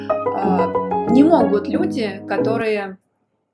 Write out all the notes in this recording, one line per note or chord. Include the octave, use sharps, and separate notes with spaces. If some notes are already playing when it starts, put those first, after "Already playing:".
Already playing: G#2 G#3 C#4
D#5 D#6
B4 B5
F#2 F#3 C#4 G#4 G#5
B4 B5
B4 B5
G#4 G#5
F#2 D#3 G#3 G#4
C#4 C#5
G#2 D#3 B3 D#4
B2 G#3 C#4 B4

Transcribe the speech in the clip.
А, Не могут люди, которые